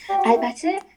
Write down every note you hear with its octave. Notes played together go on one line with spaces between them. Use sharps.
G4
F#4
E4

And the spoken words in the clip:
البته